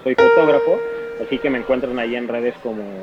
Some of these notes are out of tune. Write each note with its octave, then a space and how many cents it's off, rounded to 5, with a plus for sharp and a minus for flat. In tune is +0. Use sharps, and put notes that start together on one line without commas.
A#4 -5